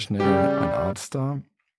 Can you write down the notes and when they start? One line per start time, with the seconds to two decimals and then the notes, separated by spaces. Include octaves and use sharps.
0.20 C#3 G3 G4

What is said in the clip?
schnell ein Arzt da.